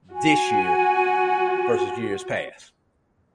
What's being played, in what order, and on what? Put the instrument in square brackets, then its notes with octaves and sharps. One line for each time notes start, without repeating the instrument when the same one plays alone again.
[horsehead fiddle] F#4 [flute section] G#5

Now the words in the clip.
this year versus years past?